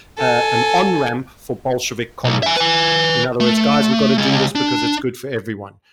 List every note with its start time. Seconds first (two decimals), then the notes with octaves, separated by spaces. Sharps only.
0.16 A4 G#5
2.24 B1
2.43 E5 G#5
2.57 B4 G#5
3.40 A3
4.18 C#3 G#3
4.55 D4